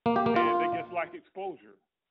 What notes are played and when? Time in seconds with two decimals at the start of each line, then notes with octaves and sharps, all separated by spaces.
0.06 A#3
0.16 G4
0.26 A#3
0.36 F4